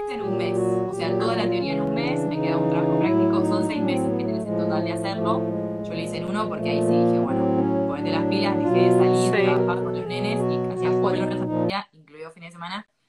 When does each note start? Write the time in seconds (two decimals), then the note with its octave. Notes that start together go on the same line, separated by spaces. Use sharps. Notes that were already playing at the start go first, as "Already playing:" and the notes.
Already playing: G#4
0.20 A#2 F#3 G4
0.55 F#4
0.89 A#2 F#3 G4
1.07 G4
1.25 F#4
1.43 F4
1.60 C#3 E3 C#4
1.96 D4
2.30 C#3 E3 D#4
3.01 A2 F#3 E4
3.37 D#4
3.71 A2 F#3 D4
3.81 C#4
3.88 C4
4.06 B3
4.24 A3
4.42 A2 F3 G#3
4.76 A3
5.11 A2 F3 A3
5.46 G#3
5.82 A#2 F3
6.53 A#2 F3 A3
6.88 A#3
7.22 A2 F#3 C4
7.58 C#4
7.93 A2 F#3 D4
8.63 B2 F#3 F4
8.98 F#4
9.34 B2 F#3 G4
9.57 A#4
9.80 A4
10.03 B2 F#3 G#4
10.39 F#4
10.74 B2 F#3 F#4
11.10 D#4
11.44 A#2 F3 D#4